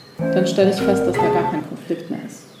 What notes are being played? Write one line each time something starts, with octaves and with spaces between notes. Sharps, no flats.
E3 A3 C#4 C5
A#2 F#3 F#5
G#1 A2 C4 A#4
D2 C3 F#3 G#4 A5 B6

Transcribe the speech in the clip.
dann stelle ich fest, dass da gar kein Konflikt mehr ist.